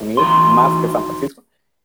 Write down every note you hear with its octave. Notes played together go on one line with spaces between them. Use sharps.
E3 D#4 F#4 C6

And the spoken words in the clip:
Unidos, más que San Francisco.